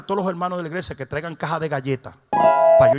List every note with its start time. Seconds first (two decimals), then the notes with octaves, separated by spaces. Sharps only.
2.33 G#5
2.36 B5
2.40 F5
2.43 E5